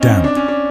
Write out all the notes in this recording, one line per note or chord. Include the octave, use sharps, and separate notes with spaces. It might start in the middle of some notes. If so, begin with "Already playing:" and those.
Already playing: C4 C#4 D#4
D4
C#4
D4